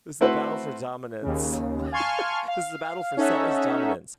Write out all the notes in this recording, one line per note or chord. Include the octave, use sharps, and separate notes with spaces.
A3 C4 E4 F#4 B4 C5
D#2 C#3
F5 G#5 A5 C6 C#6 F6
F5
C#4 D#4 A4 C#5 E5 F#5